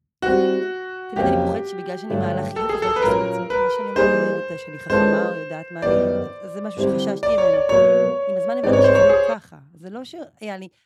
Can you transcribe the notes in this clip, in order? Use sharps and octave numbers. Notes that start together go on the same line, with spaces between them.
G3 C4 E4 F#4
F2 C#3 F#3 A#3 C#4 G4
G2 D3 F#3 A3 D4
A4
G#4
A4
B4
A#2 F#3 A#3 C#4 F4 A#4
B4
G3 A#3 D#4 G#4 C5
E3 G#3 C#4 F4 A4 C5
F#2 D#3 G3 B3 D5
D3 G3 C4 E4 G4
D5
C#5
D5
B2 F#3 A#3 C#5
G#2 E3 G#3 C4 D#4 D5
C#5
C5
C#5
G#4